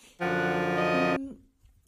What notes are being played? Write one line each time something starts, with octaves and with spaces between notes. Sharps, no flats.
F#2 D3 F3 F#5
D#5